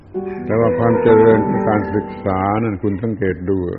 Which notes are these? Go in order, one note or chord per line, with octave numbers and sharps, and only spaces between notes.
G3 F#4
E2
E2 B4
B2 B4
A#4
B2 A4
G3
G3 A4
G3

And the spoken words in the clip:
แต่ว่าความเจริญของการศึกษานั่นคุณสังเกตดู